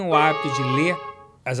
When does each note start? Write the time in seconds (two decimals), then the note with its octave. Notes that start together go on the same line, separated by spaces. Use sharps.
0.12 G#4 A4 C#5 E5 D6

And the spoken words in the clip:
o hábito de ler as